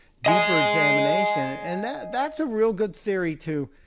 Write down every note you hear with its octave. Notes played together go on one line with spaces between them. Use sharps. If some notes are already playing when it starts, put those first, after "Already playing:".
D#5 G#5